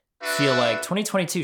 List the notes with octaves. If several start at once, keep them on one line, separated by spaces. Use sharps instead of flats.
D4 F#4 B4 E5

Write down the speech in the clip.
feel like 2022.